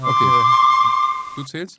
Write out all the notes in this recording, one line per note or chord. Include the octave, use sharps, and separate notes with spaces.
C6 D6